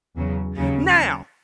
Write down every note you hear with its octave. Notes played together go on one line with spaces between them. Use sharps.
E2 C#3 F#3
D#2 C#3 F#3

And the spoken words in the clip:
Now,